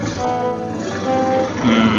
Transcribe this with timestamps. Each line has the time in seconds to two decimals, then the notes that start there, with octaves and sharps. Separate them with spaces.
0.17 B3
1.04 C4